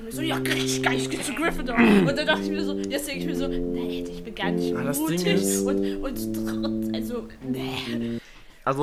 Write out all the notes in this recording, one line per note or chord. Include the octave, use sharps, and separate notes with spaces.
C3
F2
F2
G2
F2
F2
G2
A2
C3
A#2